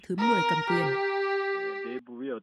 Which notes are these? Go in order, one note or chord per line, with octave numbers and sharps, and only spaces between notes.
A#4
G4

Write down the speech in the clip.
thứ 10 cầm quyền.